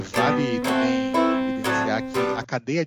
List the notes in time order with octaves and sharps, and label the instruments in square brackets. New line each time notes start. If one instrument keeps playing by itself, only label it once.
[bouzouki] B2 G3 D4 [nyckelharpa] B3
[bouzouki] E3 A3 D4 F#4 [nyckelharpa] C4
[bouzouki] E3 A3 E4 [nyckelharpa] C4
[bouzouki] A2 F#3 A3 D4 [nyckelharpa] C4
[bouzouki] C3 G3 B3 D4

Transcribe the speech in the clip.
vale também evidenciar que a cadeia